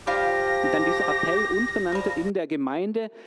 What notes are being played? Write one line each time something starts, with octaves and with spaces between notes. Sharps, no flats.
F3 G3 F4 G4 F5 A#6
F3 G3